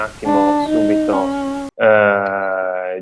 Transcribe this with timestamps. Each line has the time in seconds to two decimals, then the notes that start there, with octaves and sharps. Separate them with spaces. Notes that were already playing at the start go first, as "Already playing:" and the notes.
0.25 D4
0.68 D#4
1.12 C#4